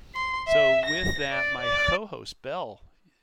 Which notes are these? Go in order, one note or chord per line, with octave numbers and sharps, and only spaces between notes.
C6
E5
A#6
D5
D5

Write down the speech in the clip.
So with that, my co-host, Bell,